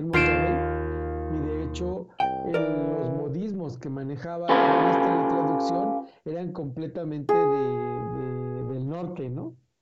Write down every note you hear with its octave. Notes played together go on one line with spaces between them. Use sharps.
D#2 F4 C7 D7 E7
C2 G5
E3 A#4 D5
C#4 F4 G4 A4 B4
G#4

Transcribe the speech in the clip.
en Monterrey y de hecho los modismos que manejaba la revista en la traducción eran completamente de, del norte, ¿no?